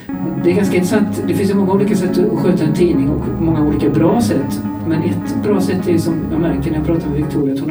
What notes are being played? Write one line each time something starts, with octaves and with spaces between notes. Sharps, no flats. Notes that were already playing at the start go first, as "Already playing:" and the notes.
F#3 C#4
C#3
F#3 C#4
G#2
G#3 C#4
G#2
G#3 C#4
G#2
G#3 C#4
G#2
G#3 C#4
C#3
F#3 A3 C#4
C#3
F#3 A3 C#4
C#3
F#3 A3 C#4
C#3
F#3 A3 C#4
C#2
B2 G#3
C#2
B2 G#3
C#2
B2 G#3
C#2
B2 G#3
G#2
G#3 D4
G#2
G#3 D4
G#2
G#3 D4
G#2
G#3 D4
G#2
G#3 C#4
G#2
G#3 C#4
G#2
G#3 C#4
G#2
G#3 C#4
C#2
C#3 F#3
C#2
C#3 F#3
C#2
C#3 F#3
C#2
C#3 F#3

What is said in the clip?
det är ganska intressant. Det finns ju många olika sätt att sköta en tidning och många olika bra sätt. Men ett bra sätt är som jag märker när jag pratar med Victoria att hon